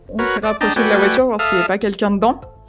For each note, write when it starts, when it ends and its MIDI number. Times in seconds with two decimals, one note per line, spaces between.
0.19 0.37 66
0.19 0.37 70
0.19 0.37 71
0.19 0.37 73
0.43 0.57 74
0.61 0.73 62
0.61 0.73 75
0.61 0.73 79
0.61 0.73 81
0.61 0.73 82
0.76 1.17 57
0.76 1.17 66
0.76 1.17 71
0.76 1.17 74
0.76 1.17 79
0.76 1.17 80
1.39 1.66 69
1.39 1.66 76
1.39 1.66 77
1.39 1.66 87
1.39 1.66 89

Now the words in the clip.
On s'est rapproché de la voiture voir s'il n'y avait pas quelqu'un dedans.